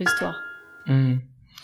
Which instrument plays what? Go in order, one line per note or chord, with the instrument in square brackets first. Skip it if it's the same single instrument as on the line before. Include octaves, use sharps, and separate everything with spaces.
[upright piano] F6 G#6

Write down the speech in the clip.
histoire. Mmh.